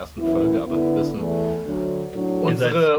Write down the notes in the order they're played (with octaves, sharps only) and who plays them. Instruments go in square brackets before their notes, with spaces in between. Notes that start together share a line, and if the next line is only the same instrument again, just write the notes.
[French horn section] F#2 E3 B3 E4
D3 B3 E4
E2 E3 A3
D2 D3 F#3
A2 F#3 D4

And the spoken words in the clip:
ersten Folge, aber wir wissen, unsere,